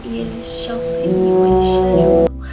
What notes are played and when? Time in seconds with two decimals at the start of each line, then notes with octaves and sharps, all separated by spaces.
0.17 E3
1.06 F#3
1.94 E3